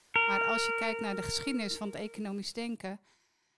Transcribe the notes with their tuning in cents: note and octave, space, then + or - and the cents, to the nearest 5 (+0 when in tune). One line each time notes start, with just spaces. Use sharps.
A#4 -20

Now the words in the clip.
Maar als je kijkt naar de geschiedenis van het economisch denken,